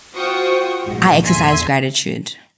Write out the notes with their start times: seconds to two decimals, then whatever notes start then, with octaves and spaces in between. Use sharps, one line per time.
0.15 F4 F#4 C5 G5 C#6 D#6
0.87 A#1 G#2
1.25 E2 D3 E5 G#5 C6